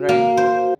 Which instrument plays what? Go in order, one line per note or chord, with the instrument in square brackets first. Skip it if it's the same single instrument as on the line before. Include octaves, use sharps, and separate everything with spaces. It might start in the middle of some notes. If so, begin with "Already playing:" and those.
Already playing: [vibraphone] F#4
[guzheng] A#3
C5